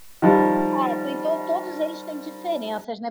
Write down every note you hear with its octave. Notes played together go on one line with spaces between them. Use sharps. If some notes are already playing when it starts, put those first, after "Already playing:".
D#3 F3 G3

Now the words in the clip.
Olha, tem to, todos eles têm diferenças, né?